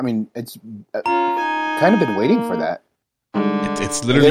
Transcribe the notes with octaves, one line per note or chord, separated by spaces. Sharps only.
C#4 F4 A#5
D#4 G#5
A#3
D3 G3 G#3 D#4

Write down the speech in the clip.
mean, it's uh, kind of been waiting for that. It, it's they